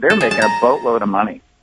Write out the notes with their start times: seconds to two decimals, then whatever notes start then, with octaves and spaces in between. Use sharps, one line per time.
0.10 A4
0.21 G#4
0.31 A5
0.42 A#5